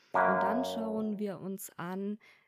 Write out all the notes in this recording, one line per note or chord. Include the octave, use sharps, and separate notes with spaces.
F#2 A#3 B4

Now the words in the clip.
Und dann schauen wir uns an,